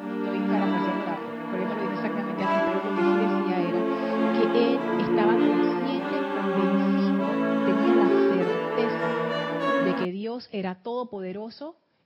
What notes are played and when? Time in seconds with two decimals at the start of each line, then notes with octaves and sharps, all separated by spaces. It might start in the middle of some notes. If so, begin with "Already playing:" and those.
Already playing: G3 A#3 D4
0.54 E4
1.13 E3 A#3 D4
2.35 G3 D4 E4
2.95 F4
3.55 F3 A3 C#4
4.16 F4
4.76 D3 F3 A#3 E4
5.37 D4
5.98 G3 C#4 D4
7.18 E3 A3 C#4 E4
7.79 F4
8.09 G4
8.38 E3 A#3 D4 A4
8.69 A4
8.99 A#4
9.30 D5
9.59 E3 A#3 C#4 C#5